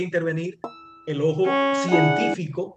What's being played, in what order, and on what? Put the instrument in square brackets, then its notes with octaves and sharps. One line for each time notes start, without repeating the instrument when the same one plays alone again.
[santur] E6
[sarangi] C#4
[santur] D4 E4 G#4 [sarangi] F#5